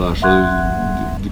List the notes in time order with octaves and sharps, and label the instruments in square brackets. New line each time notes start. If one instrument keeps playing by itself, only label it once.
[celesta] E5 F#5 C6 F#6 G#6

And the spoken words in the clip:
der, så du, du,